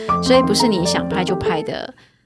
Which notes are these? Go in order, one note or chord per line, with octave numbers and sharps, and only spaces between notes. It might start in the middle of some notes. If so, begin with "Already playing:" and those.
Already playing: A3
F2 D6
C4
C6
D#3
A3 A#5
F2
D5
C4
D#3 A#4
A3 G4
A4